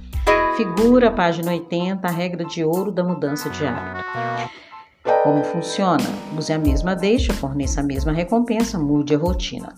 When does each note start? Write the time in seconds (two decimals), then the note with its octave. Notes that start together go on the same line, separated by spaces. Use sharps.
0.26 B3 E4 F#4 G#4 D#5
3.25 B3
3.50 F#2
3.94 F#4
4.15 B2 A#3
5.05 A4 B4 D5 D#5 G5 A#5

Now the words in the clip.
Figura, página 80, a regra de ouro da mudança de hábito. Como funciona? Use a mesma deixa, forneça a mesma recompensa, mude a rotina.